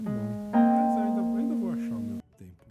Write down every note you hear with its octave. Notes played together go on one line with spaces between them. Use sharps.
G#3
A#3 C4 D#5 G5 A#5